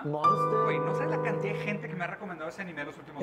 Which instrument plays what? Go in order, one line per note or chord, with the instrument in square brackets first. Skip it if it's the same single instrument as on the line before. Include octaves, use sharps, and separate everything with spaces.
[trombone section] G#2 C3 B4 [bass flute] D#3 [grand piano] D6